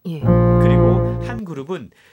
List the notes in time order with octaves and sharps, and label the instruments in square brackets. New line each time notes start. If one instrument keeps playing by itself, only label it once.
[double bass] A#1 F3